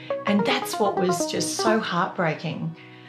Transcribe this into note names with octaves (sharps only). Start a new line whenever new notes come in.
C#5
C#5
A#4
G#4
G#4
F4
F4
G4
F4
D#4
G4
F4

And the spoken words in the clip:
And that's what was just so heartbreaking